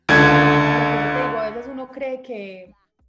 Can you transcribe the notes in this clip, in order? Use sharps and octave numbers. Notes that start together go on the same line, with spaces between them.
C#2 D3 G#6